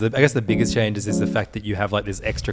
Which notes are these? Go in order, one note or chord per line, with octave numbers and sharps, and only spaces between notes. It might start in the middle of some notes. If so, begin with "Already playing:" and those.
A#2
F3 G#3 C#4
A#2
F3 G#3 C#4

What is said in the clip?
The, I guess the biggest changes is the fact that you have like this extra